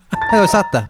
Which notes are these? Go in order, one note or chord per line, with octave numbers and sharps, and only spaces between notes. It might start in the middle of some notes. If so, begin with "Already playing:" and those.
A5
A6
A#5